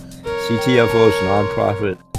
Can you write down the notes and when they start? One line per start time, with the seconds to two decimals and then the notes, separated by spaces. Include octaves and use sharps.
0.25 A#4 C#5